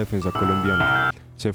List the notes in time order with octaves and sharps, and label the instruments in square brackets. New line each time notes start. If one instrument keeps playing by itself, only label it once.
[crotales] D6
[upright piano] C2 [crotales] E6
[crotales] F6
[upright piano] C2
[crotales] G6